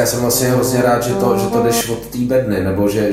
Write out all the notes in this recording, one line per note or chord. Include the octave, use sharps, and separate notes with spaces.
C3
G3
A#3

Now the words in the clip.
Já jsem vlastně hrozně rád, že to, že to jdeš od té bedny, nebo že,